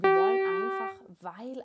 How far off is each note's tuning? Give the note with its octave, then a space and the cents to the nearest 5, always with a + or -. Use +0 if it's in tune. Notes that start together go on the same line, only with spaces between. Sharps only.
G4 -30